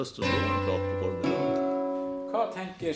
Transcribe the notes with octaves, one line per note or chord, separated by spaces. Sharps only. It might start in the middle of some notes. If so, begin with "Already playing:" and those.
F#2 C4 D4 B4
F#3 C#4 E4